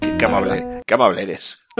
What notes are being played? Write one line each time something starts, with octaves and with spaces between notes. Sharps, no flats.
D#4
B3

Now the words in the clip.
Qué, amable, qué amable eres.